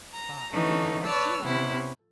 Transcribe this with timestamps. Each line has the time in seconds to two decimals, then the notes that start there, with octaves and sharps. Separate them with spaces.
0.13 A#5
0.52 D3 E3 A3 C#4 D#4
1.05 B4 C#5 D5 A5 E6 F6
1.41 C3 B3 C#4 E4